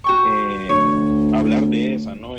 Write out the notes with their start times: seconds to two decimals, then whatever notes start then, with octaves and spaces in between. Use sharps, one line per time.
0.04 F#4 G5 C#6
0.69 D2 C#5